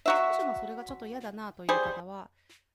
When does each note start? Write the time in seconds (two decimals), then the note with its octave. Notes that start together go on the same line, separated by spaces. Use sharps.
0.06 F#3 F#4 E5
1.69 G3 G#4 C5